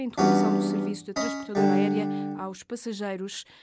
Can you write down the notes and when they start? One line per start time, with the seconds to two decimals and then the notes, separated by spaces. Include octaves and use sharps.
0.18 E2 G2 B3 C#4 F#4
1.16 C#4 D#5 B5
1.55 D3 G3